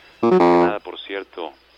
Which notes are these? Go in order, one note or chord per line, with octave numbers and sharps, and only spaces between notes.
A#2
F#3
F2